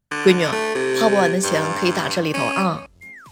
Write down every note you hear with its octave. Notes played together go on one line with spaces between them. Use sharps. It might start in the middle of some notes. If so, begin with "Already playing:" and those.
D3
A3
C3
G2
C#4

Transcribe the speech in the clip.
闺女，花不完的钱可以打这里头啊。